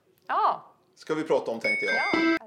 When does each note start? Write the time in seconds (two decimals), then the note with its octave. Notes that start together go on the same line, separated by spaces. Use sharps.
1.64 C#7
1.88 G6 C7
2.13 E4